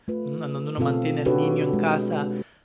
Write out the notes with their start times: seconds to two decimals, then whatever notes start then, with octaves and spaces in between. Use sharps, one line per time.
0.08 A3 F4 B4
0.78 B2 C4 F4 A4 F5
1.26 D4 F#4 G4 A4 B4 C#5
1.73 G#3